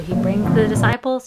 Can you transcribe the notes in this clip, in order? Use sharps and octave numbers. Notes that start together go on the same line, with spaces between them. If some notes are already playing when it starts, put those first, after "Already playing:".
B2 F#3 A#3
G2 D3 F3 A3 C4
A#2 G3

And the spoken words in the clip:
he brings the disciples,